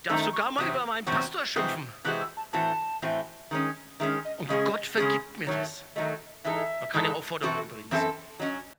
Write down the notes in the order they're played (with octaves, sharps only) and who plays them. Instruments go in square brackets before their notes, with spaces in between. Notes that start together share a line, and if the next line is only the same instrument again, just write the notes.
[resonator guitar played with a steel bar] F#2 D#3 A3 C4 D#4 [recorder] E6
[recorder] C#6
[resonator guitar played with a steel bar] E2 C3 F#3 C4 F#4 [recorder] D#6
[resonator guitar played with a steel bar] E2 C3 F#3 C4 F#4 [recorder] C#6
[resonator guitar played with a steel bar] C3 E3 G#3 C4 F#4 [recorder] D#6
[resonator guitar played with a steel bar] C3 E3 G#3 C4 F#4 [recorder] F#6
[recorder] E6
A5
[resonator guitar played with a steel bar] A2 E3 A3 C4 F#4 [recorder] A5
[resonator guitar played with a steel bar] A2 E3 A3 C4 F#4
D#3 G#3 C#4
[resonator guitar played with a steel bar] D#3 G#3 C#4 [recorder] E5
[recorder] D#5
[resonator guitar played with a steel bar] C#3 G#3 C#4 G#4 [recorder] D#5
[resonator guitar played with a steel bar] C#3 G#3 C#4 G#4
[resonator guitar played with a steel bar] D#3 F#3 A3 [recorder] C#5
[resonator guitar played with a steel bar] D#3 F#3 A3 [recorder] D#5
[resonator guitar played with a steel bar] G#2 E3 G#3 D#4 A4 [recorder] E5
[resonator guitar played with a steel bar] G#2 E3 G#3 D#4 A4
F#2 E3 C4 F#4 A4
[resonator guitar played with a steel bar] F#2 E3 C4 F#4 A4 [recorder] E5
[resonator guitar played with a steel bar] F#3 C#4 F#4 [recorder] D#5